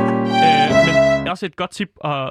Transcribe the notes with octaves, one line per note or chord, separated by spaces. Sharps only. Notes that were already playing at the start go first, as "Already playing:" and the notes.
Already playing: A#2 G3 C#4 G4
G5
C#2 C#3 G#3 E5